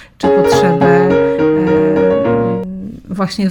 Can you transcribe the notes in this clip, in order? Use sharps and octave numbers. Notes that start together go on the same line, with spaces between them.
C#4 G#4
A#4
C#3 G#4
C#3 G#4
C#4 A#4
D#3 A#4
D#3 A#4
C#4 A#4
C#5
A#2 A#4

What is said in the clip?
czy potrzebę właśnie